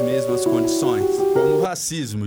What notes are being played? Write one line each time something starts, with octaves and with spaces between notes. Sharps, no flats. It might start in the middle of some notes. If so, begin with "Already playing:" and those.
Already playing: G4 C#5 D5
C#5
F#4
E4
E4
F#4
G4
G4
A#4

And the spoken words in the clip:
mesmas condições. Como o racismo